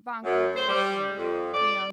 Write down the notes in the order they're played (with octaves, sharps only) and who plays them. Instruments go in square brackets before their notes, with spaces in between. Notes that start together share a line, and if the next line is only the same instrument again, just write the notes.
[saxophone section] F#2
C5
G3
F2
D5